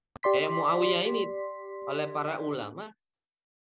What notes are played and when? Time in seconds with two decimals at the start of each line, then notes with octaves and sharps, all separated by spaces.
0.23 G4 D5 C6 B6